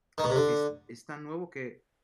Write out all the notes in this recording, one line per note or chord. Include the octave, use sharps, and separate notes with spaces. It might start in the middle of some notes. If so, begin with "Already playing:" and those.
D#3
B2
C3
D3